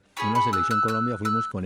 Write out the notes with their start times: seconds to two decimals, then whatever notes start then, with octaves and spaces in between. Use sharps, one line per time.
0.17 C#4 F4 G#4 B5 C#6
0.35 B5 C#6
0.53 E6 F#6
0.71 E6 F#6
0.88 E6 F#6
1.25 E6 F#6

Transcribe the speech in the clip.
una selección Colombia fuimos con